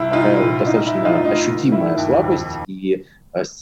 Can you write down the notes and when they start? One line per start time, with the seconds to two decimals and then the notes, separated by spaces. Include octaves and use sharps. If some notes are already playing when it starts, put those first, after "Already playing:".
Already playing: C2 E4
0.12 C2 D#4 F4
0.40 A#2
0.66 E3 D#4
0.86 E4
0.93 E3
1.05 D#4 F4
1.19 D2
1.25 D#4
1.45 D#3
1.72 D#3 E4
1.97 D#2
2.24 F2